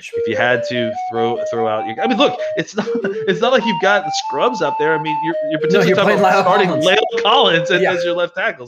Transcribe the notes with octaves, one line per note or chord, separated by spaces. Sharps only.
A#4
C5
C5
D5
D#5
F#5
F#5
D#5
F#5
G5
G5
F#5
D#5
A#4
G4
A4
C5
A#5
F#5
G5
A5
A5
A5
D#5
A#4
D5
D#5
F#5
D#5
F#5
A#4
A#4
C5
D5
C5